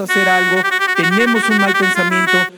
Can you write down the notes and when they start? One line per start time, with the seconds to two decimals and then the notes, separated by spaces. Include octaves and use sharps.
0.09 F#4
0.56 F#4
0.64 G4
0.71 F#4
0.80 G4
0.87 F#4
0.95 G4
1.03 F#4
1.11 G4
1.19 F#4
1.27 G4
1.35 F#4
1.43 G4
1.50 F#4
1.59 G4
1.67 F#4
1.74 G4
1.82 F#4
1.95 F4
2.11 E4
2.27 F#4